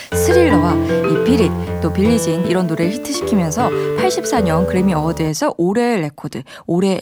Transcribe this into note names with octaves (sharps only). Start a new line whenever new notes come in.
F2 A4
B4
C3 D4
E4
F3 B4
G4
A4
F2
F4
F2
E3
A3
D4
F4
E2 G4
D3 A4
G4
A4
A3 B4
A4
E2
B4
D2